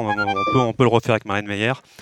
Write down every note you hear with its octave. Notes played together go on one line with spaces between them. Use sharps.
G#5
F6
G5
D6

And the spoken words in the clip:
On peut, on peut le refaire avec Marine Meyer.